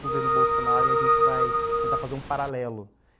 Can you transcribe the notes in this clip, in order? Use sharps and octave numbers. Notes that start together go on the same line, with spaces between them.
A#4 D#6